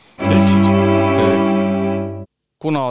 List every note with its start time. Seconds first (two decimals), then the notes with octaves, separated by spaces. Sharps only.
0.21 G2 G3 C#4 E4 G4